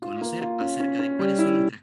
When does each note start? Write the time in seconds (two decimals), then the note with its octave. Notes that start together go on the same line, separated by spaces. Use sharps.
0.02 F4
0.21 A#3
0.41 F4
0.61 C#4
0.80 C#4
0.99 C#4
1.19 G3
1.39 E4